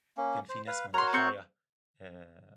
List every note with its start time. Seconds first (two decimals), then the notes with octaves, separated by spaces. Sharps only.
0.17 A#3 C#4
0.49 C5
0.67 B4 F5
0.94 F#4 A#4 C#5 A#5 C6
1.13 C4 C#6 G6